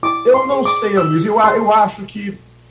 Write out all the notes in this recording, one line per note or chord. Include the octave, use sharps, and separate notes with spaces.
E4 D6
C6
G#4 C5
D6
E4 E6
G#4 C5 C6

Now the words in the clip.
eu não sei, Luiz, eu, eu acho que,